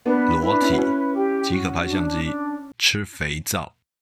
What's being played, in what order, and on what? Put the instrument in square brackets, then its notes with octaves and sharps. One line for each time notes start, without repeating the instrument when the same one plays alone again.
[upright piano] B3 D4 [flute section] B4
[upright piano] E4 [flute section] B4
[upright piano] D4
C#4 E4
F#4
[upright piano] C#4 E4 [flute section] B4
[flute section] G4
F#4
D4
D4